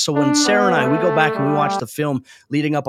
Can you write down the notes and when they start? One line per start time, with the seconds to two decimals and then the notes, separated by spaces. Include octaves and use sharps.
0.15 D4
0.45 B3
0.75 A3
1.36 G3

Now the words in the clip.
So when Sayre and I we go back and we watch the film leading up